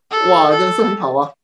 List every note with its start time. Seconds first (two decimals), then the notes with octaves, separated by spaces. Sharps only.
0.11 A4
0.51 A4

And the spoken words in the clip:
哇，真是很好啊。